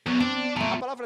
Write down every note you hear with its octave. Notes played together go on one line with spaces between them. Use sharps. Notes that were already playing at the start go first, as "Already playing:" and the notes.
E2 F#3 B3
C4 D4
A#2 A3 A5